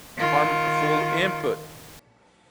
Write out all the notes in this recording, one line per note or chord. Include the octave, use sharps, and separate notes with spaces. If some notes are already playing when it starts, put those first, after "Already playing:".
D#3 F4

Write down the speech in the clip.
harmful input.